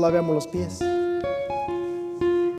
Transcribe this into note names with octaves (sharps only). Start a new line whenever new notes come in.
E4
F#2
F4
C#5
G#5
F4
F4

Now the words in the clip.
lavemos los pies.